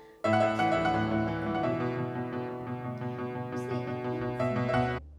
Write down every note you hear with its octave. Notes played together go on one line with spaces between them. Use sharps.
A2 E5
F#5
A2 E5
E3 F#5
E5
E3
F#5
A2
A2
E3
E3
F#5
B2 E5
B2
B2
B2
B2
B2
B2
B2
B2
B2
B2
B2
B2
B2
B2
B2
B2 E5
B2
E5
B2 F#5